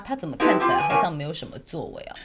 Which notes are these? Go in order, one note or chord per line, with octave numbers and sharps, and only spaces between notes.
C4 D#4 E4 G4 A4 B4
C4 F4 G4
E2 G#5
E2 A2 A#3 C#4 G#5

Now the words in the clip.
他怎么看起来好像没有什么作为啊？